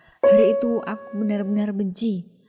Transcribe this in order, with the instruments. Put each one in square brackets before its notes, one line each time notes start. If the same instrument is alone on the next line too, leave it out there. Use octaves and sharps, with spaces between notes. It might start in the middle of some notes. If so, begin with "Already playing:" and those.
[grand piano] C#5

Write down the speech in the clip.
Hari itu aku benar-benar benci.